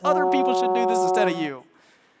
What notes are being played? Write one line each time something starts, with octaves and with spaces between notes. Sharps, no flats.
F#3